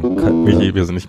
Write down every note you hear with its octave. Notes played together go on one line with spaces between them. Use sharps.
B2
F#2
G2
E3
E2